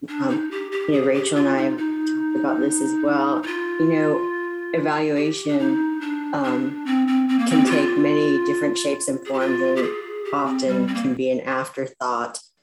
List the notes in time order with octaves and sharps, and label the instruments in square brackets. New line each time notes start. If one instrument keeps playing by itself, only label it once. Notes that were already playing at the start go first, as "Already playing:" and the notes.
[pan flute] D4
D#4
G4
G4
G#4
G4
F4
D#4
D#4
D#4
F4
G4
D4
D#4
D4
D4
C4
C4
C4
A#3
C4
G4
F4
G#4
G4
F4
G4
G#4
G4
C4
G3
C4
A#3